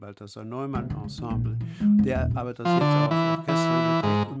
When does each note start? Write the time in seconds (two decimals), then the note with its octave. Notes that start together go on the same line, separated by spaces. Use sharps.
0.75 C3
0.90 D3
1.04 C#3
1.18 D#3
1.30 A#1
1.45 A#2
1.61 E3
1.80 G#3
1.99 F1
2.15 D#1
2.31 C3
2.65 F3
2.81 D3
3.11 E3
3.49 E3
4.03 G#2